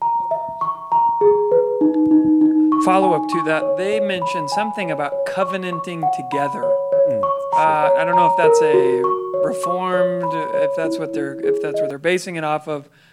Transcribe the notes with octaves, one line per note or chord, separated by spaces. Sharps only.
A#5
E5
C#6
A#5
G#4
B4
D#4
D#4
D#4
C#6
G#5
C#6
C#5
C#5
B5
G#5
C#5
C#5
C#6
C#6
F#5
B5
C#5
C#5
C#6
A#5
C#5
A#5
A#4
F#4
C#6
C#5
C#6
C#5
B5
C#5
E4
E4
G#4
D#5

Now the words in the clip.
Okay. Follow up to that, they mentioned something about covenanting together. Mm, sure. uh, I don't know if that's a reformed, if that's what they're, if that's what they're basing it off of.